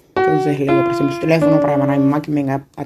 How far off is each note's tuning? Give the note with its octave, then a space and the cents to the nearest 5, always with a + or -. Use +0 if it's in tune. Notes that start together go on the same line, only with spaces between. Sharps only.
F#4 +30
F4 -30
D4 -25